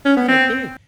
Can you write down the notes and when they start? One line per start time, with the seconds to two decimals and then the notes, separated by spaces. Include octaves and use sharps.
0.05 C#4
0.17 B3
0.28 C4